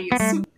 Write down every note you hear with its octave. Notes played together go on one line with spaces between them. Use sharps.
B3
G3 A3